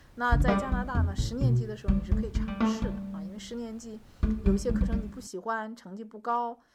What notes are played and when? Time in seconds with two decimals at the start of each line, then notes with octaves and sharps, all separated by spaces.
0.32 D3
0.40 E3
0.48 G3
0.72 G3
0.95 E2
1.18 A2
1.41 B2
1.88 G3
2.11 A3
2.35 A3
2.48 G3
2.60 A3
2.82 G3
4.23 A3
4.46 G3
4.69 A3
4.81 G3
4.92 G3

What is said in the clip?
那在加拿大呢，十年级的时候你是可以尝试的啊，因为十年级有一些课程你不喜欢，成绩不高